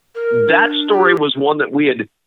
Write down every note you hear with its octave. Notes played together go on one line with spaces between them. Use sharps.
A#4
D4
G4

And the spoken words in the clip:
that story was one that we had